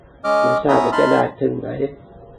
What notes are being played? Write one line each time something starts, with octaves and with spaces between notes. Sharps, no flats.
G#3 C#4 D#5 D6 F6
B3 C#4 E4 E5 A#5 D#6
D#4 A5 B5 C6 F6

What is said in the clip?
ไม่ทราบว่าจะได้ถึงไหน